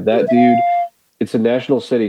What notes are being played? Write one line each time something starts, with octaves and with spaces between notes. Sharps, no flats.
G4
B4
E5
F5